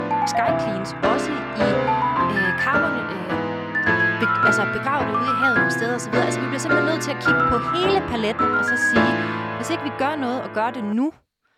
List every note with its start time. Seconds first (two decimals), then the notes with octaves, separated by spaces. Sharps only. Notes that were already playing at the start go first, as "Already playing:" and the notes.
Already playing: A2 F3 B3 D4 F4
0.11 A5
0.22 G#5
0.35 F5
0.46 D2 C3 E3 E5
1.03 C2 C3 G#3 D4 F4
1.60 D2 C3 G#3 B3 D5
1.73 C5
1.88 A5
2.02 B5
2.16 F2 C3 F3 C6
2.36 A6
2.45 G#6
2.59 A6
2.73 G#2 E3 A3 D4 F6
3.29 G#2 E3 B3
3.75 A6
3.86 A2 F3 A3 G#6
4.00 G#6
4.22 F6
4.29 E6
4.39 E6
4.43 B2 A3 E4 F6
4.99 A2 E3 A3 C4
5.14 D6
5.28 E6
5.42 F6
5.56 C3 E3 B3 F4 G#6
6.13 B2 A3 D4 F4
6.69 B2 G#3 D4 F4 F6
7.25 D2 C3 E3 B3 F6
7.40 E6
7.54 D6
7.67 E6
7.83 F2 E3 G#3 D4 F4
8.39 G#2 G#3 B3 E6
8.53 F6
8.68 G#6
8.82 G#6
8.96 A2 E3 A3 D4 F4